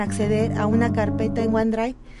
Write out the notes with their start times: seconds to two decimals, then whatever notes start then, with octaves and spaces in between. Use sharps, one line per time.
0.06 G2
0.23 D3
0.40 G2
0.56 A3
0.73 G2
0.89 G2
1.06 C#4
1.22 G2
1.39 A3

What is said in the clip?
acceder a una carpeta en OneDrive